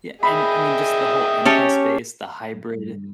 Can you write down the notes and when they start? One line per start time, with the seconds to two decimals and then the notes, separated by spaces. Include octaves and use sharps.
0.23 G#4 D#5 E5 G5 B5
1.45 C#4 G4 C#5 A5 C#6